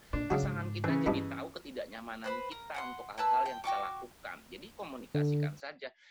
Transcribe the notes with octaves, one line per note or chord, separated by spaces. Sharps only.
A#2 D4
G#2 C#3 F#3 F#4
G#2
C#3 E3 C4
G2 B2 D4 E4
B4 C5 B5
A#4
F#5 A#5 C6
A#3 B4 A5 E6
G5
F#4 G5 C#6 D6
D3